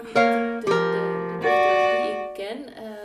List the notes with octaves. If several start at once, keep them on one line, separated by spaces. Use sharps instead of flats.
A#3 A#4 C#5 F5
F3 G4 A#4
F#4 D5